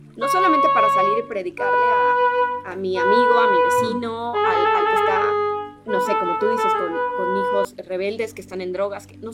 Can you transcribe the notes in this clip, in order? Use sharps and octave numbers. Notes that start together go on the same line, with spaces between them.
C#5
B4
B4
G#4
A4
G#4
A4
G#4
A4
G#4
A4
G#4
B4
A4
A4
B4
A4
G#4
B4
B4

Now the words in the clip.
No solamente para salir y predicarle a, a mi amigo, a mi vecino, al, al, que está no sé, como tú dices, con, con hijos rebeldes que están en drogas, que, no